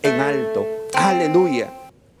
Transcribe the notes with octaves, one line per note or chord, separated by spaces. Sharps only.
A3
C4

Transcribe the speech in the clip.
en alto. Aleluya.